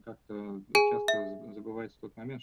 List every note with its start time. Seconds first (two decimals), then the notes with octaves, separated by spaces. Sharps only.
0.75 G#4 G#5
1.08 E5